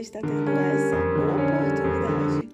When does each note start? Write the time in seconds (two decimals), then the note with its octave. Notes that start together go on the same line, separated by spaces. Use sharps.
0.23 D3 A#4
0.47 C#4
0.70 G3
0.92 F2
1.15 D3
1.27 D5
1.38 C#4 C#5
1.50 A#4
1.61 G3 A4
1.84 F2 G4
2.07 D3 A4